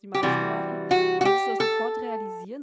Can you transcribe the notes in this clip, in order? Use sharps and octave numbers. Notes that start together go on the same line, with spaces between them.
G4
C3 E3 G3 F#4
F#4
F#4
G4
A4